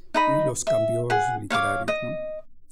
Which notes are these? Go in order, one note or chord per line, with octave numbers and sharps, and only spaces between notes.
D#4 D#5 B5
E5
G#4 F#5
C#5 F5 F#5 D6
D#5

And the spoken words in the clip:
y los cambios literarios? ¿no?